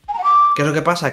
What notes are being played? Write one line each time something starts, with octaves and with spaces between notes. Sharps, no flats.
G#5
A#5
F#5
D6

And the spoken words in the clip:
¿Qué es lo que pasa?